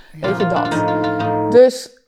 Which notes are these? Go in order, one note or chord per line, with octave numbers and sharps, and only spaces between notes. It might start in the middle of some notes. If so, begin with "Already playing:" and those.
A#2 F3 F4
F4
D4
F4
A2 F3 D#4
F4
F4
A2 F3 D#4